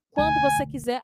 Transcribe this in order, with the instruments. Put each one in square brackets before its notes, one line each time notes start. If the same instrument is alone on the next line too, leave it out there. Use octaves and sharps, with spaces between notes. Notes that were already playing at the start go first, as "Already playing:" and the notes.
[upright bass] E1 D2 [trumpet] G#5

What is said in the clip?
quando você quiser